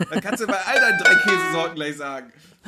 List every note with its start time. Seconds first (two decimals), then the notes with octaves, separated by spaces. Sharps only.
0.76 G5
1.05 F#5
1.28 F#4